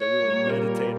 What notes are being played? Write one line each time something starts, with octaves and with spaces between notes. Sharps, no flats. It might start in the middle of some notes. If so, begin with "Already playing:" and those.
Already playing: C#5
A#2 G3 A#3
A#4